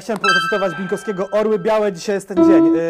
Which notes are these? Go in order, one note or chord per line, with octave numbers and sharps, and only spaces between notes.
E6 G6
E4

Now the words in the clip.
chciałem zacytować Binkowskiego, Orły Białe, dzisiaj jest ten dzień. Yy,